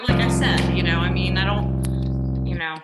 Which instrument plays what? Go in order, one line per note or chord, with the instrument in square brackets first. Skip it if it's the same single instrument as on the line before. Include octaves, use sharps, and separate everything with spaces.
[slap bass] C2 F3